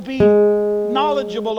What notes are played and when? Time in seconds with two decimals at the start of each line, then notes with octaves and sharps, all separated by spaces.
0.20 G#3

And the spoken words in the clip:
be knowledgeable